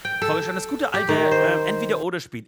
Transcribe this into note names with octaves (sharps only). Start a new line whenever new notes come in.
G5
A4
G4
D#3
C5